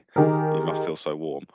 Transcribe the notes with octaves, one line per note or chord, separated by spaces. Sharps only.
D#3 G4 G#4 A#4